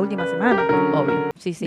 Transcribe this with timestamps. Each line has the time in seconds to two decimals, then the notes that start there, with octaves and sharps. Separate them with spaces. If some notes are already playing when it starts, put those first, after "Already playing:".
Already playing: C#3 G3 A#3
0.18 B4
0.44 A#4
0.51 G4
0.58 A#4
0.69 D3 F#3 C#4 A#4
1.08 A#4